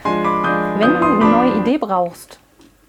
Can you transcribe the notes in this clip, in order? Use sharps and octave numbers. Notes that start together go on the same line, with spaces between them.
F3 G#3 D4 G#5 C6
B5 D6
F3 G#3 D4 D#6 G6
F3 B3 D4 D#6 G6
C6 D#6
F3 B3 D4 B5 D6